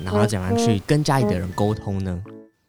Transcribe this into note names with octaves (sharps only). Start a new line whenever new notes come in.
G#3
A#3
G#3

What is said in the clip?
然后要怎么样去跟家里的人沟通呢？